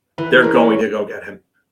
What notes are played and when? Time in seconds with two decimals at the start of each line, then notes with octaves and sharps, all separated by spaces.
0.18 E3 B4
0.30 B4
0.42 G#3 C#4 A#4
0.55 C#5